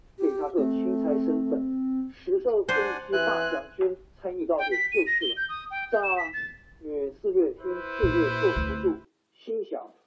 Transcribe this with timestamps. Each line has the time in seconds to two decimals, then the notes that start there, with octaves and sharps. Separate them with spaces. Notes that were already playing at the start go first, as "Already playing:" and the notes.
0.18 G4
0.58 A3 C4
2.69 D4 C5 F#5 G#5
3.13 E3 C4 G#5 F#6
4.58 G5
4.72 B6
4.92 D#7
5.07 A#6
5.22 G7
5.37 G6
5.49 D#6
5.71 G5
5.91 G6
6.03 E7
6.18 B6
6.34 A6
7.58 E4 B4 C5
8.03 A#2
8.56 D2